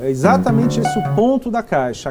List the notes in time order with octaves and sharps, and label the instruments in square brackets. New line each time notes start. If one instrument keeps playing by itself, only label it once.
[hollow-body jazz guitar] F#2
C#3
D2
F#5
C#3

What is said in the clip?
É exatamente esse o ponto da Caixa.